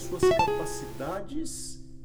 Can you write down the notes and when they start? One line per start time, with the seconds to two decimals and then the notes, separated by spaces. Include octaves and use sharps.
0.23 F#4
0.31 E5
0.39 A5
0.48 G#4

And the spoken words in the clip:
suas capacidades